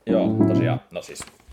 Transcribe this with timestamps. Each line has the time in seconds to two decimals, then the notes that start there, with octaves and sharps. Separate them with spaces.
0.09 F#3 C#4 E4
0.25 A2
0.39 F#3 C#4 E4
0.56 B2